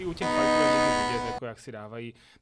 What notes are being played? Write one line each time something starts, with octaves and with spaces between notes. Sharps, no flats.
B3 D#4